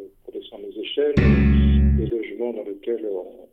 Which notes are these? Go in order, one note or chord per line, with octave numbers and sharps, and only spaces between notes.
C#2 A2 F#3